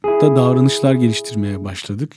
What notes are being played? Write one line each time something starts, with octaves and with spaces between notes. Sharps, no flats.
E4 G#4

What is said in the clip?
da davranışlar geliştirmeye başladık.